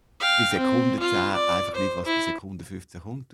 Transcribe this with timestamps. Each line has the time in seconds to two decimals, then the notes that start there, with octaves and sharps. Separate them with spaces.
0.20 F5 G5
0.58 C4
0.99 F4
1.34 D5
1.75 C5
2.06 E4